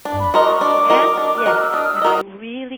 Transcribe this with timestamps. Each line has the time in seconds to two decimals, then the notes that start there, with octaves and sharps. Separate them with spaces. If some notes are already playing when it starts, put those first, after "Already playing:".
0.05 D4
0.20 B5
0.34 F#4 A#4 D#5 C6
0.42 D6
0.47 C#6
0.61 D4 D6
0.90 F#4 A#4 D#5
1.17 D4
1.38 F#6
1.46 F#4 A#4 D#5 F6
1.62 E6
1.74 D4 D#6
1.84 F6
1.92 E6
2.02 F#4 A#4 D#5 D#6